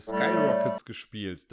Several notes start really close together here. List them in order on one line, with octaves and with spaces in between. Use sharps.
A2 G3 A3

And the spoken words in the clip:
Skyrockets gespielt.